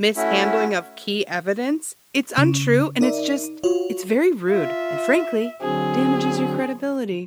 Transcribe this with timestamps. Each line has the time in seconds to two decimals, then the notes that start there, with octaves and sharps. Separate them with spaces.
0.16 A3 C#4 E4 F#4
2.38 C#3
3.01 D#4 A#4 D5 E5
3.63 F4 F#4 C#5
4.50 F4 E5
5.62 D3 F#3 C4 G#4